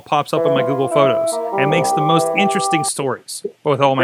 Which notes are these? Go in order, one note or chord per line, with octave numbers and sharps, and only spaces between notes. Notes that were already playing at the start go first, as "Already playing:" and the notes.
E3
F4
E4
A#3
G3
C2
G4
E3
G4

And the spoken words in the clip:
pops up in my Google Photos and makes the most interesting stories with all my